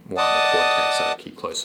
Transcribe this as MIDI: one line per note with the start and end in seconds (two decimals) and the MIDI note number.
0.17 1.12 74
0.17 1.12 75
0.17 1.12 78
0.17 1.12 81
0.17 1.12 87